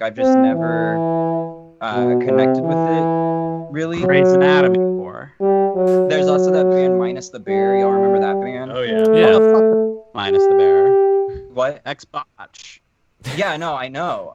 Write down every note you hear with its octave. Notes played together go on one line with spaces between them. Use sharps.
C4
E3
B2
C3
E3
F#3
G3
F#3
F#3
G3
A3
G4